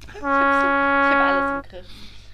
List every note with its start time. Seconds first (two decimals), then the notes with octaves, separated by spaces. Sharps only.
0.23 C#4